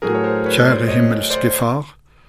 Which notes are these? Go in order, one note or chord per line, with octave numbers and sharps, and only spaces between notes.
A2 F#3 A3 G#4 A#4
C#5
A#4 C5
B4 C#5
C5 D5
C#5 D#5
C5 D5